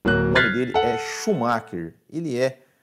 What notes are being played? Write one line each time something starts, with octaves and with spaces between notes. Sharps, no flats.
D1 F#3 A#3 F#6
F6 F#6 G#6 A6 B6 C7
A4 F#5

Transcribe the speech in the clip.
o nome dele é Schumacher, ele é